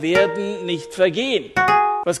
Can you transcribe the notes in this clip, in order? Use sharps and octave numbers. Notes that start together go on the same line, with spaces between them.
A#4
F#4
G#4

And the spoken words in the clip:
werden nicht vergehen. Was